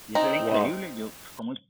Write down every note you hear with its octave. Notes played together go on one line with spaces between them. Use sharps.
C4 D#4